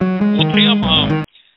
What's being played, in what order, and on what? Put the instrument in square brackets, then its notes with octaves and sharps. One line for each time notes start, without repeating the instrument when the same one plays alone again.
[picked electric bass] F#3
G#3
D#3
G#3
B1
G#1
D#3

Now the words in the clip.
Well, Tim, um,